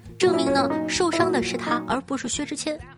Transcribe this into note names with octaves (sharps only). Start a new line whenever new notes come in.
A#2 F#3 F#4
E4
C#4
C#4
D#4
E4
A#2 F#3 F#4
D#4